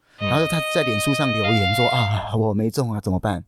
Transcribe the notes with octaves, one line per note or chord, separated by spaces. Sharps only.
D#5
F5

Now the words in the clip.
然后他在脸书上留言说啊我没中啊怎么办？